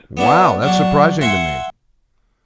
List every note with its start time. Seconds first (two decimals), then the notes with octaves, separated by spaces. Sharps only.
0.17 B3 D4 E4
0.62 F#3 D4
1.21 E5 F#5 G#5 C6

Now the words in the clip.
Wow, that's surprising to me.